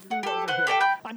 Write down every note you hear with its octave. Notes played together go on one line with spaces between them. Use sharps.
F#5
G4 A4
B4 C5 F#5
G4 A4 D5 G5
G5 B5 G6